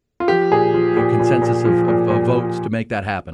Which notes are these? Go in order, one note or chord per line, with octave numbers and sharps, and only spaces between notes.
F4
F3 G4
A#2 G#4
F3
A#2 G4
A#2
A#2
F3
A#2
A#2
A#2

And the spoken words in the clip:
a consensus of, of, of votes to make that happen.